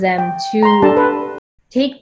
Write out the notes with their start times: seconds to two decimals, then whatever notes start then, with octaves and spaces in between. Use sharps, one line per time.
0.18 G5
0.63 A#5 C6
0.82 D4 G4 A4 D5 A5
0.97 B4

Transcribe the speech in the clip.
them to take